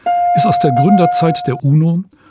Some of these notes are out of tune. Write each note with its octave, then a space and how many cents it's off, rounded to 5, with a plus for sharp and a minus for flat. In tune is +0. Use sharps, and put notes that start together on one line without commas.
F5 +15
F5 +35